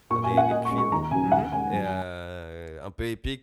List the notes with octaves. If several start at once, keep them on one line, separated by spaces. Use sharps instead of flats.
A#2 C#6
G#5
A#3 C#4
F#5
A#2 D#5
C#6
G#3 C#4
C#6
D#2 A#5
C#3 F#3 C#4 G#5
D#2 F#5
C#3 G#3 C#4 G#5
F#2